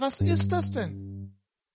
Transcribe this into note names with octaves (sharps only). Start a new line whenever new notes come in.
G2